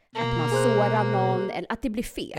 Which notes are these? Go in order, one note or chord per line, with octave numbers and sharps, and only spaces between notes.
B2 A#3
G#4 C5 F#6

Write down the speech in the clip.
att man sårar någon eller att det blir fel.